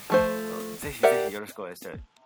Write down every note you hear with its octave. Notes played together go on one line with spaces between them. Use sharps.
F3 A3 C5
G4 A#4 D5 E5 F#5